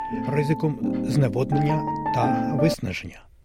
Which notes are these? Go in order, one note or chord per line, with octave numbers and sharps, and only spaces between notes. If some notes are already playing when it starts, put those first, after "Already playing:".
Already playing: A5
A#2 A3 C4
A#2 G3 C4 D#4
D3 A3 D#4 G5
A#5
A#5
A5
A#2 A3 C4 D#4 G5
D5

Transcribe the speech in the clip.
ризиком зневоднення та виснаження.